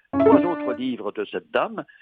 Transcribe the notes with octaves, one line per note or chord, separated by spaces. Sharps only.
C#4
E5
A4
D4